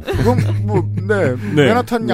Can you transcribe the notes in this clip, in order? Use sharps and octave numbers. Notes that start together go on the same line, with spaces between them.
G#2 G3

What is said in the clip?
그럼 뭐, 네. 네. 맨하탄 네.